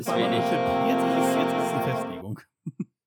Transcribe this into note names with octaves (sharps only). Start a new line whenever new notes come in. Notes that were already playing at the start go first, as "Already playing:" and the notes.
F2 C3 A3 A#3 C4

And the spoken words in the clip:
ist war immer nur ein Tipp. Jetzt ist es, jetzt ist es eine Festlegung.